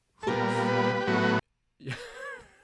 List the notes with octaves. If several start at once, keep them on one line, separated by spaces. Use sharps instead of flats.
A4
A#2 G3 B3 A#4
B4
G4
A2 F#3 B3 F#4